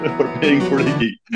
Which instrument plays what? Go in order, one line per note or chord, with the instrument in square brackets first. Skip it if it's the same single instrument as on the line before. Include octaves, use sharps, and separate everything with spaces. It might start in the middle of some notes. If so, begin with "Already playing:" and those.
Already playing: [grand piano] E3 F#3
B3
B3
[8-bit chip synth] G3 G4
F#3 F#4
E3 E4
D3 D4